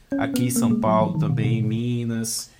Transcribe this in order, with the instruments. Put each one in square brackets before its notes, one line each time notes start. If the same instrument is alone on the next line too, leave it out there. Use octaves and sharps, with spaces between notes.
[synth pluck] C#4
B3
A#3
G#3
F#3
E3
D#3
B2
B2